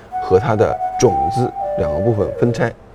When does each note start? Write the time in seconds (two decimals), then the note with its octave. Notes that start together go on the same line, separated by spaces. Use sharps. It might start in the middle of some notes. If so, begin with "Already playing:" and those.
0.12 F#5
0.30 F#5
0.60 E5
0.68 F#5
0.80 F#5
0.92 F#5
1.05 G5
1.42 F#5
1.61 D5
2.16 C#5
2.35 A#4
2.47 A#4